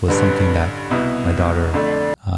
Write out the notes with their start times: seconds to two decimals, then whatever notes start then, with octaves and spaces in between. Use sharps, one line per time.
0.08 A1 G2 D3 B4
0.90 C2 B2 B3 E4
1.74 F2 D3 A3 D5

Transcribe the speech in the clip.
was something that my daughter uh,